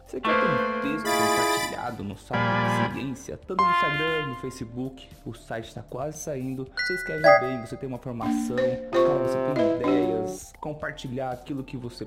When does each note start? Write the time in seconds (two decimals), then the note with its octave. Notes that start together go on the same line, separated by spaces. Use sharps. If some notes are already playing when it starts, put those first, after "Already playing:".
0.25 A3 A#3 B4 C5
1.05 E4 F4 G#4 D#5 G#5 B5 A6 D7
2.33 A#2 F3 G3 D5 G#5 B5
3.59 F4 C6
6.77 F#6 B6
7.24 D5 E5 G5 D#6 G#6 B6 C7
8.23 A#3 D4
8.58 C5
8.93 C3 F4 C5 C#6
9.56 E4 B4 D#5
9.84 F#3 D4 G4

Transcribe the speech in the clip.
Você quer ter um texto compartilhado no SAP Ciência, tanto no Instagram, no Facebook, o site está quase saindo. Você escreve bem, você tem uma formação, cara, você tem ideias, compartilhar aquilo que você